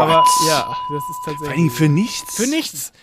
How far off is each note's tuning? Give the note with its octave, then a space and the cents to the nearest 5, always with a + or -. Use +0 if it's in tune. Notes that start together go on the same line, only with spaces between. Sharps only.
B5 +15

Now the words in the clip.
aber ja, das ist Vor allem tatsächlich. für nichts. Für nichts.